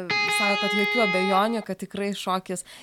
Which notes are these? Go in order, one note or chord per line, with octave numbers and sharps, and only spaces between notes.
G#4
G#4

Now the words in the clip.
sako, kad jokių abejonių, kad tikrai šokis.